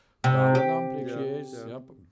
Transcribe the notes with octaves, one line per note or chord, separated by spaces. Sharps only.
C3
G4